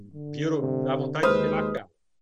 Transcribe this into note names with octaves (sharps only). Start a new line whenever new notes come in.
D3
C3
D#2 G#3 B4 C5 D#6 F6